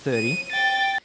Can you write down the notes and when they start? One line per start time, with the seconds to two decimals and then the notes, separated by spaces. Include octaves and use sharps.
0.12 D#7
0.52 G5 A6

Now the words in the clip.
30,